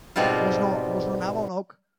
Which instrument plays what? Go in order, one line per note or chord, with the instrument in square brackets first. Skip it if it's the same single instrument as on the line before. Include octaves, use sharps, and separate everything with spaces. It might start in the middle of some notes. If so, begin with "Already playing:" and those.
[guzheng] G#2 B2 G3 C4 F4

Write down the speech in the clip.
Možno, možno navonok,